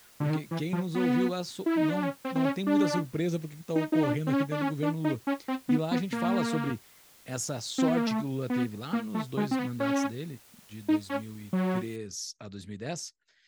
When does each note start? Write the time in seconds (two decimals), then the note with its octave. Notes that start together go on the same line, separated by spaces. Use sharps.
0.20 D3
0.30 D#3
0.51 E3
0.73 F3
0.95 B3
1.66 E4
1.77 D#4
1.90 D4
2.03 C#4
2.25 C4
2.36 C4
2.45 C#4
2.67 D4
3.76 D#4
3.92 D#4
4.03 D4
4.27 C4
4.33 C#4
4.51 D4
4.61 C#4
4.83 D4
5.04 D#4
5.27 C#4
5.48 C4
5.69 B3
5.91 B3
6.13 A#3
7.78 C4
7.88 B3
7.97 A#3
8.07 A3
8.50 B3
8.93 A#3
9.15 A3
9.37 G#3
9.51 C4
9.59 B3
9.80 C#4
10.89 D#4
11.10 C#4
11.53 F#3